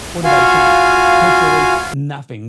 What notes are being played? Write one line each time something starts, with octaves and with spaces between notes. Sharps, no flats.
F4 F#4 F5 G#5